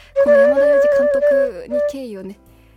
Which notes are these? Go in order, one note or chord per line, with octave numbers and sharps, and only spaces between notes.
C#5
D5
C#5
D5
C#5
D5
C#5
D5
C#5
D5
C#5
D5
C#5
D5